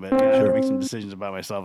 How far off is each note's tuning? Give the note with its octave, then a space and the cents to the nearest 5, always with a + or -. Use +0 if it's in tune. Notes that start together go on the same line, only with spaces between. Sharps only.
C4 +20